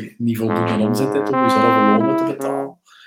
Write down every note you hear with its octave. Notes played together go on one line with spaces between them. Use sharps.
F2
G#2
C4
E4
C#3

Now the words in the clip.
niet voldoende omzet hebt om jezelf een loon te betalen.